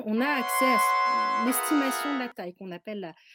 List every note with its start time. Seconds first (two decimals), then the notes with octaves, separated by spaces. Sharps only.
0.19 B4 C#5 E5 F#5 C6
1.45 F4 G#4 A#4 B4 E5 F#5